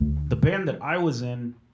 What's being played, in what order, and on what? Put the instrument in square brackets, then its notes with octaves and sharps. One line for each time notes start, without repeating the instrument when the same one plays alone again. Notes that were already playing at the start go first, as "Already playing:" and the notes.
Already playing: [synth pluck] D2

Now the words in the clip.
the band that I was in,